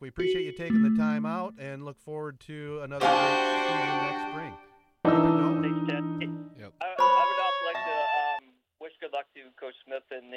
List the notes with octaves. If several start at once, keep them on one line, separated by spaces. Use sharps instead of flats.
F#4
A3
D4 F#4 G4 C5 F5 G5 G#5
E3 D4 D#4 D#5 E6
C5 C#5 B5 C6
E5 A5